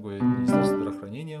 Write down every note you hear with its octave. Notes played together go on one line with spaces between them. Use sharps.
B2
G3 D4